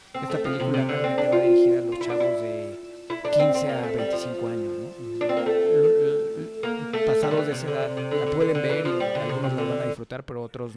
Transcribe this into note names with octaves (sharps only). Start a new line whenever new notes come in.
C4
A3
F3
C3
C3
D3
C4
D4
F4
F4
E4
D4
E4
E4
D4
C4
C4
A#3
A3
G3
F3
D4
C4
A#3
A3
A#3
A3
G3
D3
E3
C3
D3
C3
C3
D3
D3
D3
D3
E3
F3
G3
D3
C3
C3
D3